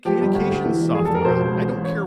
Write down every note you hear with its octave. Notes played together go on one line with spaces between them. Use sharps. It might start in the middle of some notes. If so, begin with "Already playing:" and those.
F3 G4
G1
D2
D2
E3
E1
F1 G#4
A4
F1 A#4
B2 C5
C#2
A1
A1
C#5